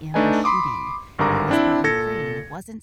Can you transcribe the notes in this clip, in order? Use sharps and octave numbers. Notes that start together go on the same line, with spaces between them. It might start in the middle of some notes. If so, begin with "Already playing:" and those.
A3 D4 D#4 B4 D#5 G#5
B5 C6 D6 D#6
G#1 G2 D3 A#4 A#5 D6
C4 D4 E4
A#2 A4 G#6 A#6 C#7